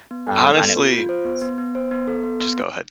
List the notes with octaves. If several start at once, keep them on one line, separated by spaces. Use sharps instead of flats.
B3
A4
A4
B3
F4
F4
C5
B3
B3
B3
C5
B3
A4
B3
B3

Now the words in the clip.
Um, Honestly, was- just go ahead.